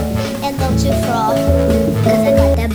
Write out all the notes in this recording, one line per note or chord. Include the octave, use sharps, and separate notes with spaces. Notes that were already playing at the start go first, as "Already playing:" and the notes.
Already playing: A3 F#5
F#3
B3
B3
A2
F#3 E5
C#3 F#5
C#4 E5
C#4
A3
D#3
A3 E5
C#4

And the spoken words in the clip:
and don't you froth,